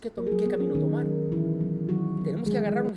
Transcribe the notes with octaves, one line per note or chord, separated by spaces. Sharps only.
A#2 A#3 A#4
G#4
F#3 F#4
A#3 B3
C#4
B2 D#3 D#4
F#3 B3
B2 E3 E4
F#3 B3
D#3 F#3 F#4
F#3 B3
D#3 G#3 G#4